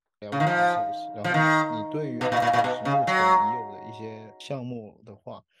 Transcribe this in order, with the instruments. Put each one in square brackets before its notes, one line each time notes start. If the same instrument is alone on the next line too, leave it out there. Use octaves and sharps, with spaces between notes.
[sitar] C#3
D#3
F3
F3
D#3
B2
A#2
A#2
A#2
B2
C#3
F#3